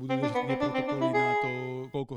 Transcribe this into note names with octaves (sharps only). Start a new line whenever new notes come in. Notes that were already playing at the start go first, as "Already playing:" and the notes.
C4
D4
B3
C4
D4
C4
D4
E4
G#4